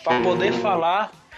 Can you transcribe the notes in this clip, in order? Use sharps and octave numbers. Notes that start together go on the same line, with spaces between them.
B2
A#2 F3
F#3
F3